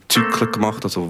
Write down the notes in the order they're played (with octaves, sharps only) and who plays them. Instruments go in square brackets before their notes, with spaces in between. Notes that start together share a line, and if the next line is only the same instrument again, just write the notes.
[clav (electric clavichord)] A3 A#3 C4 A4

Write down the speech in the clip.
Zyklen gemacht, also